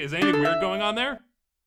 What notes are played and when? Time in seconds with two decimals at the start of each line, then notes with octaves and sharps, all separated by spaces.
0.22 D4
0.33 A4
0.45 E5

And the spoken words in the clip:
Is anything weird going on there?